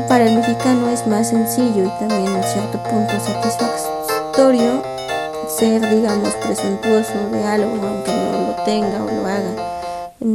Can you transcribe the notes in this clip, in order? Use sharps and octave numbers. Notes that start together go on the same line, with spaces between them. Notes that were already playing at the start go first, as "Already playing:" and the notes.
Already playing: A#2
F3 D#5 F#5
F#5 A#5
A#2
F5 A5
F3 C#5 F5
A#2
A#2
A#2
F3
F3
F3 C5 D#5
C#5 F5
A#2
D#5 F#5
F3
A#2
F3 F5 A5
D#5 F#5
F3
A#4 C#5
D#3 A#4 C#5
D#3
D#3 A4 C5
D#3 A#4 C#5
C3 D#5 F#5
C3
F#5
D#3 F5 A5
D#3
A2 F#5 A#5
A2 F5 A5
A2 A#4 C#5
C5 D#5
A2
C#5 F5
A2 D#5 F#5
A2 F5 A5
A2
A2
C3
C3
F3 D#5 F#5
F3
F3
A2
A2
A2
F3
F3